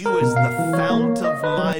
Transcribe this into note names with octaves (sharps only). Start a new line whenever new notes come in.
A#4
B2
F5
E3
C#5
A#3
D#5
B4
F#3